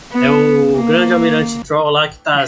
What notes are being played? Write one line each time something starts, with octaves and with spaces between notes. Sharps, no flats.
B3
A#3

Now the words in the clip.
É o grande almirante Troll lá que tá...